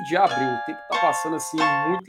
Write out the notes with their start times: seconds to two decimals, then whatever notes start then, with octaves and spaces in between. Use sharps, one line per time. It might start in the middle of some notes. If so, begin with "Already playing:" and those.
Already playing: G#5
0.27 D5 F5 G#5
0.92 C5 F5 A5 C#6
1.58 C5 F5 A5 C#6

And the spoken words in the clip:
de abril. O tempo tá passando assim muito